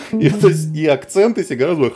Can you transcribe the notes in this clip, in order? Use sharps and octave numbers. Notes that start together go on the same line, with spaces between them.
A3
D3
G#3
D#3